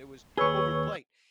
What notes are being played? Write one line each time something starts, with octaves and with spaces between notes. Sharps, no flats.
D#2 G#4 B4 C#5 C#6 E6 G#6 G7